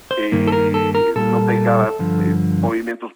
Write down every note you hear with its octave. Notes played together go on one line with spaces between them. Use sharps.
C5
G2 D#3 A#3
A4
A#4
A4
A#4
A#2 G3 A#3 A4
G2 D3 F3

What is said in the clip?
eh, no tenga eh, movimientos